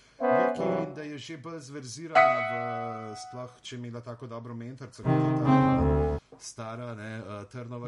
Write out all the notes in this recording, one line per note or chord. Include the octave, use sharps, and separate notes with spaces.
B3 C#4 C5 E5
C2 G2 E3 F#3
E5 F#5 D#6 B6 C#7
C3 D#3
C#3 C4
D2